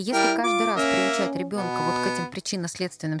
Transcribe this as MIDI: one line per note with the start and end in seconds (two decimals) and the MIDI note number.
0.13 0.32 55
0.13 0.41 64
0.13 0.32 70
0.13 0.32 79
0.44 0.70 65
0.44 0.73 86
0.76 1.27 58
0.76 1.09 61
0.76 1.27 76
1.18 1.47 61
1.57 2.27 47
1.57 2.27 59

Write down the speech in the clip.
если каждый раз приучать ребенка вот к этим причинно-следственным